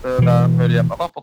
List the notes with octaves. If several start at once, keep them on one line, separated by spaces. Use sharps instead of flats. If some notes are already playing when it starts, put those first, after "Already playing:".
B2 E3